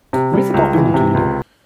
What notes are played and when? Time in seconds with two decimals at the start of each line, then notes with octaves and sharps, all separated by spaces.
0.13 C3
0.34 G3
0.54 C#2
0.74 E3
0.94 C3
1.14 C#2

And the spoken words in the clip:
Reese hat auch ein paar gute Lieder.